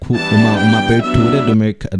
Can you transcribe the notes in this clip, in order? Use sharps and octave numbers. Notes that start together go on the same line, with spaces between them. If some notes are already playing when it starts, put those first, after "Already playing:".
E3 G3 B3 D4 A5
G5
F#3 B3 D4 E5